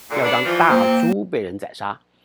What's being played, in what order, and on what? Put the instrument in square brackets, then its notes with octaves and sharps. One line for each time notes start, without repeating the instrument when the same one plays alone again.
[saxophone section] A#2 D3
B3 D4
E3 F3
[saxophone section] A#2 C4 [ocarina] A#3